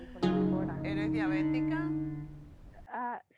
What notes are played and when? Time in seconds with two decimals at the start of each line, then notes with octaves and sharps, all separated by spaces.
0.23 F2 C#3 F#3 D#4 F4 G#4
1.26 D3